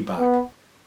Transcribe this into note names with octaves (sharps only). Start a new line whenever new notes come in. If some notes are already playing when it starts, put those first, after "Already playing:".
B3